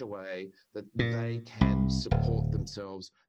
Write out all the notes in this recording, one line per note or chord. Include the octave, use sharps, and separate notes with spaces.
A#2
C2
D1